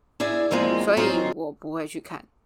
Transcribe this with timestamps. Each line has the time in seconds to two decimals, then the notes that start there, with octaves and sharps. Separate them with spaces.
0.20 E4 G#4 D5 E5
0.51 E2 F3 G#3 A#3 C4
0.97 F#3 C4 D#4 F4 G#4 F5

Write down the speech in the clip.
所以我不会去看，